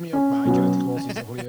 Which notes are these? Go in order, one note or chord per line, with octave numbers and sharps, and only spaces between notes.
C#4
B2 F#3 B3 C#4